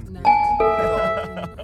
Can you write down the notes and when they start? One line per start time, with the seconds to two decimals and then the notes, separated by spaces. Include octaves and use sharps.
0.25 G#5 A5
0.60 A4 E5